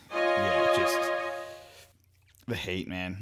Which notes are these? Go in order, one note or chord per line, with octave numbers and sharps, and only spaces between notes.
F4 C#5 D#5 G#5